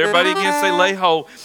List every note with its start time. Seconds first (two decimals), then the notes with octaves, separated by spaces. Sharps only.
0.03 G#3
0.14 C4
0.24 D#4
0.34 G4
0.45 D4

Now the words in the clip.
Everybody again say, lay hold.